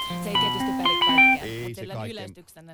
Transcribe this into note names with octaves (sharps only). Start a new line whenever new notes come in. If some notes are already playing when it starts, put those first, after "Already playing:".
Already playing: C6
F3
B2 B5
C4
F4 C6
B5
C4
G5